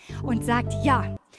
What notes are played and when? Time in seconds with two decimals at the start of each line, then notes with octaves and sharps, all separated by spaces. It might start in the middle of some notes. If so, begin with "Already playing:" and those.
0.09 G1
0.24 D3
0.38 G1
0.52 G1
0.67 G1 E5
0.81 G2